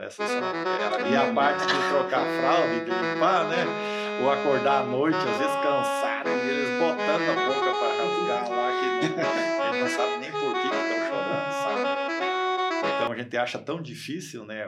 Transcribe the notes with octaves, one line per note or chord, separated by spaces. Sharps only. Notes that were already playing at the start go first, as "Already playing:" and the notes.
G#3
B3
F#3
E3
F#3
G#3
F#4
B3
C#4
B3
C#3 F#3
C#3 E3
F#3
E3
E3
F#3
G#3
B3
E3 G#3
F#3
G#3
C#4
E3 G#3 B3
G#3
E3
F#4
G#4
F#4
G#4
F#4
G#3 C#4 E4
C#4
B3
E4
G#4
G#4
F#4
G#3 C#4 E4
C#4
G#3
B3
C#4
C#4
E4
C#4 F#4
F#4
E4
E3 G#3 C#4